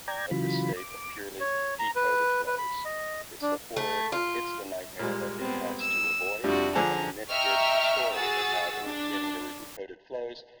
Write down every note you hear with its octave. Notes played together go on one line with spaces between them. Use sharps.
D5 G5 A#5 G#6
C#3 E3 F#3 F4 B5
D6
C#5
A#5
B4
B4
B5
D#5
D4
A3
F4
A#2 G3 G#3
B3 C4
E6
F2 C3 G3 D4 F#4
D3 F3 G#4 A#5
D#5 E5 G5 A#5 C#6 F6
F#4 G#4 E6 A6
D4